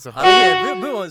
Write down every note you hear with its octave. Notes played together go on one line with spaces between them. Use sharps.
F#4